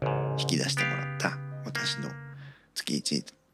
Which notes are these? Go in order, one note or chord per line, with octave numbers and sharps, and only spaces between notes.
A1 G#2 C#3
B3 G4 F5
A#3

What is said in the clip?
引き出してもらった私の 月1